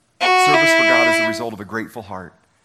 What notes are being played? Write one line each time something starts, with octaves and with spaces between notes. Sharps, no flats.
F#4
E4